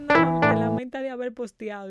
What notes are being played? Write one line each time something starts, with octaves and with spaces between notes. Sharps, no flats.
D4
E3 E4
A2 D4